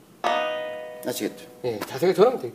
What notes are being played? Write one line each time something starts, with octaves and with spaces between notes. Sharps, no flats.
B3 D#4 F5 A#5 D6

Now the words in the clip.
아시겠죠? 예, 자세가 저랑 되게